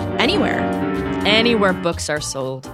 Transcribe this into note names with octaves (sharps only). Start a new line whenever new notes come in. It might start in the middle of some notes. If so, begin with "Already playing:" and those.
Already playing: D#3 F#3 A#3 D4
G2
D#3 F#3 A#3 D4
F#2
D3 G3
F#2
D3 G3
F#2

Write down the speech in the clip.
anywhere, Anywhere books are sold.